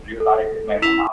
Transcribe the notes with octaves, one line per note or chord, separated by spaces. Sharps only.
A4
E4 E6 B6 E7 F7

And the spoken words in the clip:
beliau tarik Maimunah